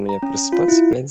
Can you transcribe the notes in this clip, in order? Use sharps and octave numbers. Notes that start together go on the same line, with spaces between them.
A#5
C#4
F4
E4